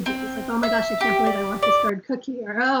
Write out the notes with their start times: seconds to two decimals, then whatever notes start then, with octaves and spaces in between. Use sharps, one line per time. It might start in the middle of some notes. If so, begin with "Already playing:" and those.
0.06 C4
0.63 E5
1.01 G4
1.26 D5
1.63 D5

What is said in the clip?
do. It's like, oh my gosh, I can't believe I want this third cookie, or oh,